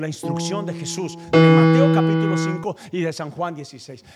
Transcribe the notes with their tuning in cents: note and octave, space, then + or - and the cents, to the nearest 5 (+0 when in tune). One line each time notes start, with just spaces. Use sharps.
E3 +35
E3 -30